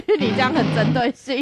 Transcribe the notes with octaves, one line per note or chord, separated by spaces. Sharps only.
A2 G3
G#2 D#3 C4 D4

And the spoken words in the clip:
你这样很针对性。